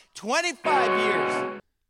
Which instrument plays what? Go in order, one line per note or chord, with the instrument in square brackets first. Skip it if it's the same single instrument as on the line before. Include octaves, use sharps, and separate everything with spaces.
[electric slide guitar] B2 G#3 C#5 [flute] F#4